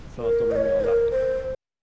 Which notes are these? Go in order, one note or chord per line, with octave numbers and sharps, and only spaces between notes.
A#4
D#5
C#5
C5
A#4
C5